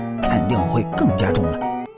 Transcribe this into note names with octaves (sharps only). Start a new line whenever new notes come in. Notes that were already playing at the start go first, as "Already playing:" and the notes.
Already playing: A#2 A#5
E5
F#2 D#5 F#5
A#5
E3 E5 G#5
F#2 D#5 F#5
C#5 E5
A#4
B3 G#4 B4
B4 D#5
B2 F#5 A#5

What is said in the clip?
肯定会更加重了。